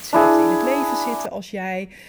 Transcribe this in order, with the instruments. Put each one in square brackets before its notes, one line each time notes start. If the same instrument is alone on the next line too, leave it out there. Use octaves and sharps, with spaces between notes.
[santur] D4 E4 G#4